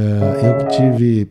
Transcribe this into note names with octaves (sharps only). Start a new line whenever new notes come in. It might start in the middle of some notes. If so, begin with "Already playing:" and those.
C#3 C#5 E5
C#5 E5
C#3 E5
D#5 F#5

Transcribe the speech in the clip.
eu que tive